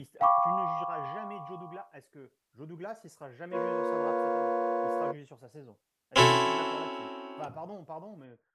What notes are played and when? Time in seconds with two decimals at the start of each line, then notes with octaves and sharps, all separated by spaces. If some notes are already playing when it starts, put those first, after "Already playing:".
0.21 F5 G5 B5 C#6 D6
3.53 A#3 F4 B4 C#5
6.16 C4 C#4 E4 F#4 A4